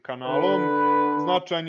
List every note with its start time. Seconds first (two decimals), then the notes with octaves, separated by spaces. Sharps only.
0.24 D3 B4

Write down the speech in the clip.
kanalom. Značajan